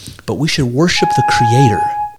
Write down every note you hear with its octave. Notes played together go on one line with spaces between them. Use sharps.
G#5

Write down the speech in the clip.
But we should worship the Creator,